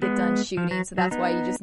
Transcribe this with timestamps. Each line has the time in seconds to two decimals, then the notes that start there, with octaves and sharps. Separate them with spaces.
0.02 G#3 B3
0.57 F3
0.71 F#3
0.98 F#3
1.11 B3 D#4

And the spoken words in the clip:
get done shooting, so that's why you just